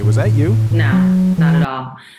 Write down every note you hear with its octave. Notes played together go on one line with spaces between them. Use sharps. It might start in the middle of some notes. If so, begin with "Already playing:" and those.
A2
A2
A2
A2
F#3
E3